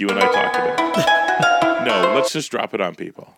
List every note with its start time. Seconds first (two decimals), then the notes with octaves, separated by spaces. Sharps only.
0.09 A#3
0.21 B3
0.34 G#5
0.54 B3
0.78 E4
0.94 E5
1.07 G#5
1.28 F#4
1.42 F5
1.62 E4
1.89 A3
2.03 C5